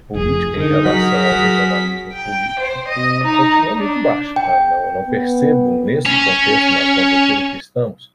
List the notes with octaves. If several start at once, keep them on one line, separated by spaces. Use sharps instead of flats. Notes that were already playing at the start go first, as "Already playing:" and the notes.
F1 G#4
D3 D#4 A#4
F#3 F#4 G#4 A#4 B6
F#3
G5
C5
D#5
D#4
D4
G5
B3
C#4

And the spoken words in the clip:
política em relação ao regionalismo político continua muito baixa. Né? Não, não percebo, nesse contexto, na conjuntura em que estamos,